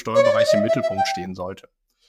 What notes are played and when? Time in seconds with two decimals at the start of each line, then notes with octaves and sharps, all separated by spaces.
0.15 C#5
0.24 D5
0.32 C#5
0.38 D5
0.47 D#5
0.54 E5
0.68 E5
0.82 E5
0.97 G5